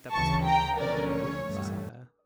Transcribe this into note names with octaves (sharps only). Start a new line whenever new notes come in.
D2 C#3 E3 A5 C#6
G5 A#5
D2 D3 F3 C#4 A#4 D5
C#5
G2 E3 A3